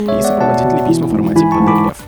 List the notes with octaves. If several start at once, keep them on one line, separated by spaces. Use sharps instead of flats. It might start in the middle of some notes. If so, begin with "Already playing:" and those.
Already playing: G#3
C#5 E5
B3
D5 F#5
B2 F#5 A5
B2
E3
G#2
E3 G#5 B5
A5 C#6
G#2
B5 D6